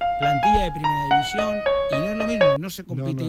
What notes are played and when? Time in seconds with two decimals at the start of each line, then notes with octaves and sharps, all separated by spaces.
0.01 F5
0.22 F5
0.43 G#5
0.84 A#5
1.11 F#5
1.39 D#5
1.66 C#5
1.93 D#5
2.20 D#5
2.41 C#5